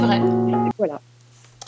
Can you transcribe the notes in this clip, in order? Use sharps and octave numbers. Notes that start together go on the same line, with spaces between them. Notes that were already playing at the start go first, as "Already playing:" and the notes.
Already playing: A#2 F3 G#4
F#4
G#4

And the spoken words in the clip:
vrai. Voilà.